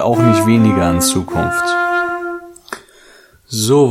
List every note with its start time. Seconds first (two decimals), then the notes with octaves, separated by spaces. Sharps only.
0.14 E4
0.52 C4
1.29 F4